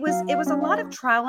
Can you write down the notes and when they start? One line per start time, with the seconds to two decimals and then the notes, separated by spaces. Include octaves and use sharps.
0.07 F#3 F5
0.27 F5
0.46 C#4
0.61 F5
0.67 D#5